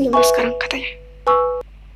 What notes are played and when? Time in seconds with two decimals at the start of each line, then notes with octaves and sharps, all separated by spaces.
0.13 B4 E5 G#5 C#6
1.27 B4 G#5 C#6 E6